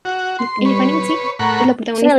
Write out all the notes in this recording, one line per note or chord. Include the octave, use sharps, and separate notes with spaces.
F#4
C6
B4 C#5
A2 A#4 F#5 B5 C#6